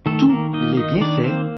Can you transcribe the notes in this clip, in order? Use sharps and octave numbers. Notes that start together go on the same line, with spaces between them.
D#3 A3 A4
D#3 A#3 A#4
A#3 D#4 D#5
D#3 D#4 D#5
D#3 D4 D5
A#3 C4 C5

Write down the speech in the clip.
tous les bienfaits